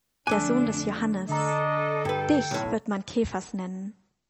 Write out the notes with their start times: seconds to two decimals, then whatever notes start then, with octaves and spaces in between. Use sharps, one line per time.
0.27 F2 D3 A3 D4 G#5 D6 F#6
1.29 D3 D4 A4 D#5 A#5
1.69 A4
2.05 G2 B4 G5
2.51 B1 A2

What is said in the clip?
der Sohn des Johannes. Dich wird man Käfers nennen.